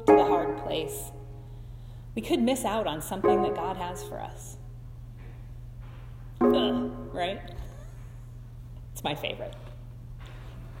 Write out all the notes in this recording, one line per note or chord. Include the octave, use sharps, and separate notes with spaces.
D#4 G#4 C#5 F5 G#5
F4 G#4 C#5 F#5
B3 F4 G#4 C#5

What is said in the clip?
to the hard place, we could miss out on something that God has for us. Ugh, right? It's my favorite.